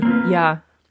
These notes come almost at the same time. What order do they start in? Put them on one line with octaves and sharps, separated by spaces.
A#3 C4 F4 B4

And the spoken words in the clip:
Cool? Ja.